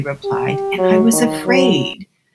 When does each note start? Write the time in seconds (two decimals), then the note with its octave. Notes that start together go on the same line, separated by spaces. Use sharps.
0.25 G4
0.78 F#3
1.13 D#3
1.45 F#3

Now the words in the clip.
replied, and I was afraid